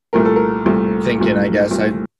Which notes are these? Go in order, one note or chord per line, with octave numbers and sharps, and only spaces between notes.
C2 A#2 A3 A#4
A4
A#4
C2 A#2 A3
C2 A#2 A3
C2 A#2 A3